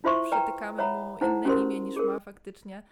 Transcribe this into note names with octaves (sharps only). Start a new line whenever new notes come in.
E4 F4 C5 E5 C6 C#6
B4 D5 G5 A#5
C#5 E5 F#5 A#5 B5
D#4 E4 C5 F#5 A#5
C#4 F#4 G4 A#4 C5 C6
G#4 A#4